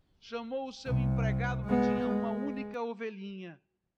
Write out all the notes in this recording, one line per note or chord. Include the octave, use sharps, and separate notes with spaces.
C2 C3
G#3 B3
G#3